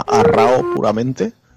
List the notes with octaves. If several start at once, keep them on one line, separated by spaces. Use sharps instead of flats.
G#4
A#4
G#4
G4
F4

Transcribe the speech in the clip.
a Rao puramente.